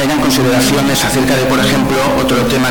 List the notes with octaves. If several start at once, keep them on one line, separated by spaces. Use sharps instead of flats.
C3
C3
G#3
E3
C3
C3
G#3
E3
C3
A#3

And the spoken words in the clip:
hayan consideraciones acerca de, por ejemplo, otro tema